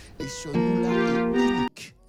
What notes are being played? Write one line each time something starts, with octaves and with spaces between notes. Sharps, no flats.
B4
F3 A#3
F4 G4
B3 G4 A#5